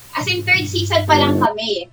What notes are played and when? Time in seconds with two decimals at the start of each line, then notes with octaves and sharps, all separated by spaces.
0.21 G#2
0.55 G2
1.08 G1 D#4 G4